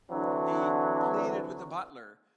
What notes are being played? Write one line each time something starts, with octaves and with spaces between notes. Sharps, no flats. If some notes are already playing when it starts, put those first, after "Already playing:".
D3 E3 F#3 C4 D4